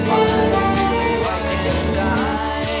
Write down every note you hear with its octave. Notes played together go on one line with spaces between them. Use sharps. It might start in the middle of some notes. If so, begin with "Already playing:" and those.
Already playing: G2 E3 A#3 D4
A4
G4
A#4
E2 E3 A3 D4 C#5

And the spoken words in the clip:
why. Why can't I